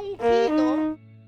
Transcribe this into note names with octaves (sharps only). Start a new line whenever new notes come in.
A#3
D#4